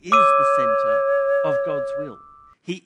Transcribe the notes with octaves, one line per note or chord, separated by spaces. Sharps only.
C#5 D6 E6 D#7